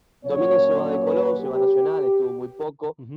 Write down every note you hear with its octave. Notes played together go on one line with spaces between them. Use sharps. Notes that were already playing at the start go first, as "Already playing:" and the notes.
A#2 F#3 C#4 C#5
B4
G4